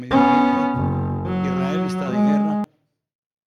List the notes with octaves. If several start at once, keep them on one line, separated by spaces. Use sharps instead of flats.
B3 C#4
F#1
F#3
G#3